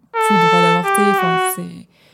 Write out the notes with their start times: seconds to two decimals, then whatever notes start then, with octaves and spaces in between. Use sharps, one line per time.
0.16 A4
0.85 G4
1.19 F#4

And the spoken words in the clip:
plus le droit d'avorter. Enfin, c'est